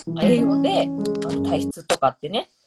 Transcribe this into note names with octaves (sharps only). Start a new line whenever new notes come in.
E3
C#4
C#4
G#3
F#2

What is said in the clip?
栄養で、あの、体質とかってね、